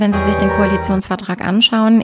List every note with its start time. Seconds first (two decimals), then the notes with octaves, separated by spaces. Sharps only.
0.12 E2 G3 G#4 C#5 D#5 G5
0.49 A#4